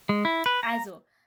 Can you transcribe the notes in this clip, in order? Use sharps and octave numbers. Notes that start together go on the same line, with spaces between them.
G#3
E4
B4
A#5